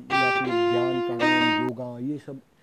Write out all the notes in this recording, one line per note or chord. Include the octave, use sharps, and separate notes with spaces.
G4
F4
D#4